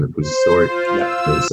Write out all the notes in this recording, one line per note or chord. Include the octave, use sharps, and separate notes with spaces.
C5
F4
E6